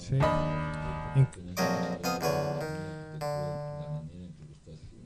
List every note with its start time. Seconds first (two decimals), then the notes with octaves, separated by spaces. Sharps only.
0.20 D#2 D4 D#5 B5
1.57 A#1 F2 F#3 C#5 D#5 D6
2.04 F2 B3 F5 D#6
2.21 E2 D3 B4 C#5
2.61 D#3
3.21 D3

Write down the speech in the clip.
Sí. obra contenida la misma arquitectura la manera en que lo estás